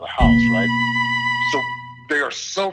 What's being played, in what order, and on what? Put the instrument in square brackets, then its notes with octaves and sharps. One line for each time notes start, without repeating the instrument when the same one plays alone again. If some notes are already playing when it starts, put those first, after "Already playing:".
[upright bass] B2 A#3 [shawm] B5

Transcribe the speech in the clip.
the house, right? So they are so